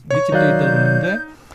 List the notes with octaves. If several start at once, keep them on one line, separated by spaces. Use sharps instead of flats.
C#5 C#6
D#3 F#3 D#4 C#5 D5 F5 F#6 G6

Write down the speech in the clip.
밀집돼 있다 그러는데,